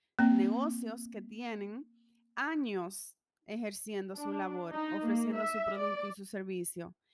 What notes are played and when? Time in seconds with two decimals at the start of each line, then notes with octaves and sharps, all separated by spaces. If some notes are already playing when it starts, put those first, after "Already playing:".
0.19 A#3 C4
4.15 D4
4.73 D#4
5.04 A#3
5.37 E5
5.79 D5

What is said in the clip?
Negocios que tienen años ejerciendo su labor, ofreciendo su producto y su servicio,